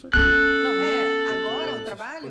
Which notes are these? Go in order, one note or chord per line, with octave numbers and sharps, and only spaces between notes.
B3 C#4 A4 F#6